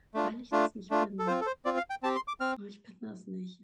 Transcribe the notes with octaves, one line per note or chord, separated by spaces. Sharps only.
A3 D4 F4
A3 D4 F4
A3 D4 F4
A4
C4 F4 C5
A4
C5
C4 F4 D5
F5
G5
C4 G4 A5
C6
D6
C4 F6